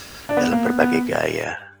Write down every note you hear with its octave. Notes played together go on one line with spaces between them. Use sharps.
D4
B3
A#3
B3
B3